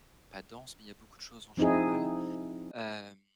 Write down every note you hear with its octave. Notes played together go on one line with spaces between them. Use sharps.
F3 C4 D#4 E4 G#4